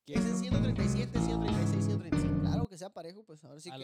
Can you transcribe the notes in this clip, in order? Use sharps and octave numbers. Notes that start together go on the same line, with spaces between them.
F#3 A#3
E1 A2 G#3
C2 C3 F#3 G#3
A1
G#2 C#3 E3
F1 F#2 D#3 D4